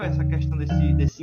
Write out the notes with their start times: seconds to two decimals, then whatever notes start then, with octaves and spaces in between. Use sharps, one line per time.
0.02 D#2 C#3 E3
0.69 D#2 D3 F3